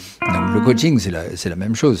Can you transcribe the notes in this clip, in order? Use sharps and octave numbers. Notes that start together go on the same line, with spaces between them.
F4
E4
A#3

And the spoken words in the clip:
Donc le coaching, c'est la, même chose.